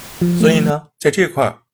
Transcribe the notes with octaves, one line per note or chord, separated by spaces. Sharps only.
F3
A3